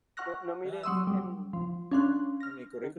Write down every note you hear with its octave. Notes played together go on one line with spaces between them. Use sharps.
F#5 C#6 F6 F#6 A#6
F#3 F#5 C6 D#6 E6
G3
F3
C#4 D4 F5 C6 F#6
F6 A#6